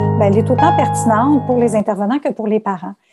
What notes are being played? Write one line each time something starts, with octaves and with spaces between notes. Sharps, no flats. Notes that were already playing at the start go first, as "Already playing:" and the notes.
Already playing: G#1 G#2 D#3 G#3 A#5
G#5